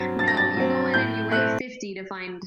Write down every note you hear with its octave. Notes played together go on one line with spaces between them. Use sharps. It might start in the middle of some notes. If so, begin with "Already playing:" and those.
Already playing: G2 F#3 C4
G2 A6
A#6
A6
F#3 C4
A2 G6
A3 C4 F#6